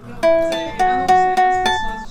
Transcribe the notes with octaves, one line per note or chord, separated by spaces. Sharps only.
E4
A5
F#4
F#4
F#4
A5